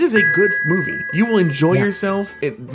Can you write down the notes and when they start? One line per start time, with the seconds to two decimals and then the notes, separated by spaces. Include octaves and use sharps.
0.16 G#6 B6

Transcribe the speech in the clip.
is a good movie. You will enjoy Yeah. yourself. It,